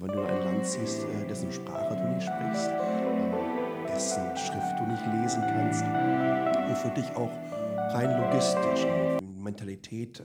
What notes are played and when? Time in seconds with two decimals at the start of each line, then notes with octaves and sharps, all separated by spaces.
0.09 D5
0.18 F#3 C4 F#4 C5
0.70 A2 E3 B3 D4 G4
1.22 C3 F#3 B3 E4 G4
1.75 D3 F#3 C4 E5
2.27 E3 A3 E4 G4 F#5
2.54 D5
2.80 F#3 A3 C4 F#4 C5
3.06 B4
3.32 E3 B3 E4 G4 A4
3.58 B4
3.85 G3 C4 G4 E5
4.12 F#5
4.37 D3 F#3 B3 F#4 G5
4.52 G5
4.63 F#5
4.90 D3 A3 C4 E4 G4 F#5
5.42 A2 E3 G3 D4 F#5
5.95 C3 G3 C4 E4 G4 F#5
6.21 E5
6.47 G3 B3 D4 F#4 E5
6.99 E3 B3 D4
7.52 A2 F#3 A3 D5
7.78 F#5
8.04 F#3 B3 E4 G4 E5
8.22 C5
8.31 D5
8.57 E3 A3 C4 G4 C5
8.83 D5